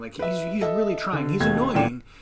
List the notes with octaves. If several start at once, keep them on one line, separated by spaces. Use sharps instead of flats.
B4 E5
A4 D#5 E5
D3
D#2 B2 A3 B3 G#6
D#1 A#2 E3 D4 G5 E7